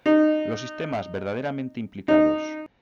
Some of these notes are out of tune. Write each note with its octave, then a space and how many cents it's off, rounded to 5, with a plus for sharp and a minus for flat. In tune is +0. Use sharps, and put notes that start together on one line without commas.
D#4 -20
D#4 -15